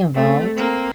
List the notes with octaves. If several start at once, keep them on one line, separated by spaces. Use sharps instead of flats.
A3 C4
A#3 C4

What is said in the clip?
involved.